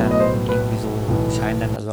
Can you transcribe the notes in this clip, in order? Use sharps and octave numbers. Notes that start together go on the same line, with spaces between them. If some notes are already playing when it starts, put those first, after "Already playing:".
Already playing: B1 A2 F#3 B3
D#5
C5
B4
B1 A2 E3 B3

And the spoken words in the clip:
dann irgendwie so scheinen dann also